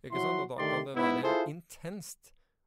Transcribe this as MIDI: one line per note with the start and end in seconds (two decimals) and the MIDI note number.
0.12 0.42 53
0.12 0.42 54
0.12 0.42 64
0.12 0.42 66
0.12 0.42 84
0.58 0.81 50
0.58 0.81 51
0.58 0.81 57
0.58 0.81 67
0.58 0.81 74
0.58 0.81 84
0.95 1.21 44
0.95 1.21 59
0.95 1.21 64
1.23 1.43 64
1.23 1.43 65
1.23 1.43 68
1.23 1.43 69
1.23 1.43 72